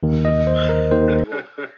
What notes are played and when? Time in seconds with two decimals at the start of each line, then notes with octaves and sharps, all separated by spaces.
0.03 D#2 D#3
0.25 D#5
0.47 C5
0.69 A#4
0.91 D#2 D#3 C5